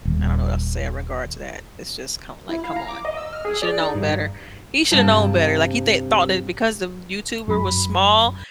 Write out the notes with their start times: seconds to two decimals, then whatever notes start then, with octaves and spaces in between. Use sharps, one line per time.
0.05 D#1
2.49 E4
2.64 F5
2.76 A#5
2.89 D6
3.05 D#5
3.17 E6
3.33 F6
3.45 G#4
3.62 D5
3.80 D#4
3.94 G2
4.91 G2 C3 A5
7.48 F#2 B5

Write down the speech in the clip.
I don't know what else to say in regard to that. It's just kind of like, come on. You should have known better. He should have known better. Like he th- thought that because the YouTuber was small,